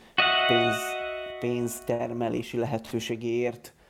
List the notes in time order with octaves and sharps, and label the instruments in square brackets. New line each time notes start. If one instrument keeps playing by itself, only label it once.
[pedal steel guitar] F#4 D#5 E5 F#5